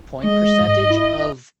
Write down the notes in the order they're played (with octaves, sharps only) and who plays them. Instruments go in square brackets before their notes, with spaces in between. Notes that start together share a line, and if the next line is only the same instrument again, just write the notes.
[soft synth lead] G#3 [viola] D#5
[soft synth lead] G#2
E4